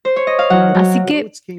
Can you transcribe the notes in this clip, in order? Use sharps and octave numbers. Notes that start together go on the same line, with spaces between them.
C5
C#5
D#5
F5
F#3 F#5
F#3